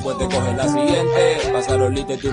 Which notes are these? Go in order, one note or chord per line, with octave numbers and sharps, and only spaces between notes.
F#3
D4
A#4
G4
G3